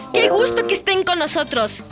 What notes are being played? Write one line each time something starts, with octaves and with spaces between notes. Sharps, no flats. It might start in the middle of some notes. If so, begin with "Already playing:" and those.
B2
G#2
F3
A#2